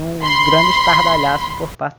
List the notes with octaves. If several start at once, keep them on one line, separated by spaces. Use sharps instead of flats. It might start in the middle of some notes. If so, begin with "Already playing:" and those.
B5 C6